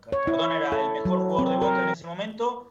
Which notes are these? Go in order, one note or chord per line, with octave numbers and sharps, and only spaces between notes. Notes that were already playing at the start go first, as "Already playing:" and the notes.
C#5
E4
A4
F#3
C4
A#4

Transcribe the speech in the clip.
Ca- Cardona era el mejor jugador de Boca en ese momento.